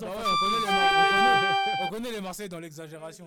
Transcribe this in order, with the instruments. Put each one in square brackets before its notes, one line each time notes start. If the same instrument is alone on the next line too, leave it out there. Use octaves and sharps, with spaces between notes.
[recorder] D6
[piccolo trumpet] G4 [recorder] G5